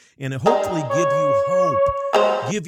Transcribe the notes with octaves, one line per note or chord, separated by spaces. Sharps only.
G3 G#3 D#4
C#5
F#3 G#3 C5